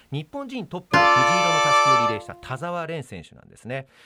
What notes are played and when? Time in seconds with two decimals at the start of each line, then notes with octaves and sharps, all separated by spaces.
0.93 F4 A4 D5 D6